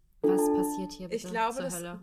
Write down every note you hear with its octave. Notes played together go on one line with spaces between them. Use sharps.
D4 F4 A4
A5